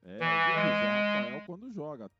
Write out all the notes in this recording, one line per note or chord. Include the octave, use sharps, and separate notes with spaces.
E3
G#3